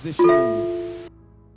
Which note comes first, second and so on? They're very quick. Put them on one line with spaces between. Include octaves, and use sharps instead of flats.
F4 A4 E5